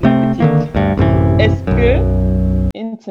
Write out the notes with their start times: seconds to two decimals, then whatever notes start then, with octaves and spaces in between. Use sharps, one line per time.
0.03 C3 A3 C4
0.40 D3 D#3 A#3
0.75 D2 G2
0.97 A1 F#2 C3 E3
1.67 B1 F#2